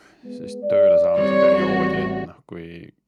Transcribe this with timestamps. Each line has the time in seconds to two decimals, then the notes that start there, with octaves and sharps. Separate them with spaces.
0.23 G#3 B3
0.62 D5
1.18 G3 C4 C#5
1.56 A1 F#4